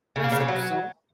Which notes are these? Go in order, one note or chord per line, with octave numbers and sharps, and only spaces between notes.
C#3
A#3
C#3
C#4
F#3